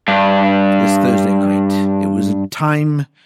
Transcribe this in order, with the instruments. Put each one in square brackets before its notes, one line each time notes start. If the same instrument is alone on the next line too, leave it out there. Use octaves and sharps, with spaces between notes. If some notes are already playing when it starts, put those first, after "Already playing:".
[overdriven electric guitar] G2 D4